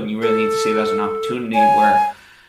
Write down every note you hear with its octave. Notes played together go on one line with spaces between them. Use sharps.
A4
C#5 G#5